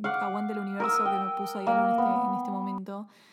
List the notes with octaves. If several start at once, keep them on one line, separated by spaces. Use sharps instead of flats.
F5 F#5 C#6 D6
A#4 D#6 E6
G5
A#3
B3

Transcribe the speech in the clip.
aguante el universo que me puso ahí algo en este, en este momento,